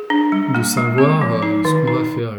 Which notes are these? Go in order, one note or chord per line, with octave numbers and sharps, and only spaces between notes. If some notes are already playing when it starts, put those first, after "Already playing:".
Already playing: G#4
D4
G3
A#3
G#3
C4
F3
D#4
D#3
D#4